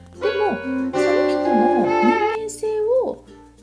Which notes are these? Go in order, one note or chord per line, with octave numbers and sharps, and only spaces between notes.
A#4 B4 C#5
C4
C4 D4 F#4 G4
F4 G#5
A4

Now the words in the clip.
でもその人の人間性を